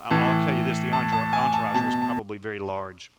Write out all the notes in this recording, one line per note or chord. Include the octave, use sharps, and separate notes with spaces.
A2 E3 A5
A5
A5
G#5
A5
B2 A5
A5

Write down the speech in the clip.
I'll tell you this the entourage was probably very large